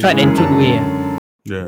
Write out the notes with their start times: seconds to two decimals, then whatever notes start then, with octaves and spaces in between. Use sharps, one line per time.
0.08 C#3 E3 G#3
0.23 F#2
0.37 D3 F#3 A5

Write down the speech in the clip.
tried and truth way. ah. yeah.